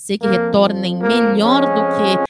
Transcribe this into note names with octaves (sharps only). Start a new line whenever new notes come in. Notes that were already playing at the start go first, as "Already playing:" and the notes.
F2 F3 A#3
A#3
G#3 C#4